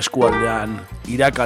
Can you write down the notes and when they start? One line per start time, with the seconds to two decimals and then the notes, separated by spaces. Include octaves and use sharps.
0.21 A#4
0.27 G#4
0.32 G4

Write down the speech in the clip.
eskualdean Irak